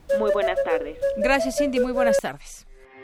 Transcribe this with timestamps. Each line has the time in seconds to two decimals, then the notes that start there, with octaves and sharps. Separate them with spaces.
0.10 C#5
0.28 D5
0.42 E5
0.56 C#5
0.70 B4
1.02 C#5
1.21 D5
1.39 E5
1.57 D5
1.76 B4
1.95 C#5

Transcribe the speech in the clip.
Muy buenas tardes. Gracias, Cindy. Muy buenas tardes.